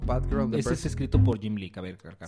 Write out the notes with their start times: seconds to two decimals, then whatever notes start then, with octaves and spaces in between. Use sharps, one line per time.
0.02 F1
0.31 A3
0.68 E4
0.83 E1
1.13 G2 C4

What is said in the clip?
Bad Girl. The Ese Pers- es escrito por Jim Lee, cabe recalcar.